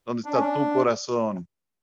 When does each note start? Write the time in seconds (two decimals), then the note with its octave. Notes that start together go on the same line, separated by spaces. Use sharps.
0.25 D4
0.32 C#4
0.40 D4